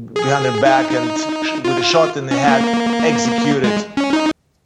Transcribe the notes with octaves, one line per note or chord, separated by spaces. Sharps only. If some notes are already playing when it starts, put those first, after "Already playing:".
G#4
D#4
D#4
F4
C#4
A#3
G#3
C#4
D#4